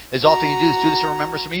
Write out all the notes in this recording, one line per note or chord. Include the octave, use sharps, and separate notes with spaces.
F#4 A#5